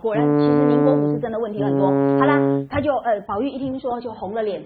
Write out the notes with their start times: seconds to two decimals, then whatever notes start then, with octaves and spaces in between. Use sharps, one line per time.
0.16 D3
1.59 C#3